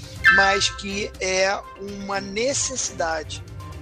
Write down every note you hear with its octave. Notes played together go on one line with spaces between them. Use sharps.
E6 G6 A6 C7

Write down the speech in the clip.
mas que é uma necessidade.